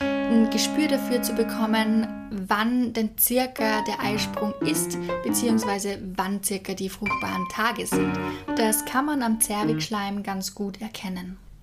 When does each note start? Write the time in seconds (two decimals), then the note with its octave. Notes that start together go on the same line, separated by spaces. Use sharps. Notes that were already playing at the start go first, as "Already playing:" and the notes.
0.01 G#3 C#4
3.58 C#4
3.74 A#5
4.02 C3
4.15 G2
4.37 C#5
4.61 E3
4.74 F3
4.93 F3
5.09 C5
5.29 G#2
5.49 A2
5.62 B4
7.06 C6 D7
7.92 F#2 D3 A#4 D#7
8.48 D4
9.62 D#3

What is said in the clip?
ein Gespür dafür zu bekommen, wann denn circa der Eisprung ist, beziehungsweise wann circa die fruchtbaren Tage sind. Das kann man am Zervixschleim ganz gut erkennen.